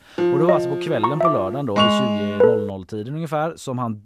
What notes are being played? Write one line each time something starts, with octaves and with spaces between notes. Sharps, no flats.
F3
D#5
A#5 C#6
E5 D6
G#3 C#6 F7
A4 B4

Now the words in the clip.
Och det var alltså på kvällen på lördagen då vid 20.00 tiden ungefär som han